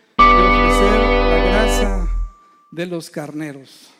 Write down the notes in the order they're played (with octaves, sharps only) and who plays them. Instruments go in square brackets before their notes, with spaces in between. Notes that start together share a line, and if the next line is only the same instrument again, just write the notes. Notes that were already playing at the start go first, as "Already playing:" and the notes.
[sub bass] E1 [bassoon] G2 [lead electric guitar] B3 [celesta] D6